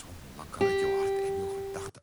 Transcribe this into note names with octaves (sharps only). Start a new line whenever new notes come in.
G4